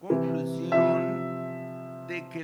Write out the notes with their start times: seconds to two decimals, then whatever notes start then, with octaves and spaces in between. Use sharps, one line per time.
0.10 C3 E3
0.72 C3 F3 E5